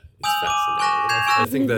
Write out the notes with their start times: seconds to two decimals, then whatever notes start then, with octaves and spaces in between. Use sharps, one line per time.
0.23 G#5 D#6 E6 G6 F7 F#7
0.47 D6 D#7
0.79 G#5 C#6 F#6 A#6 E7
1.09 G6 G#6 C7 E7 F7
1.27 G#5 C#6 E6 F#6 A#6 E7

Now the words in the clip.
it's fascinating, and I, th- I think mm-hmm.